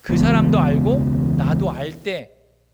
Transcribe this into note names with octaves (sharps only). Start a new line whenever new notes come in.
E1 C#2 B2 E3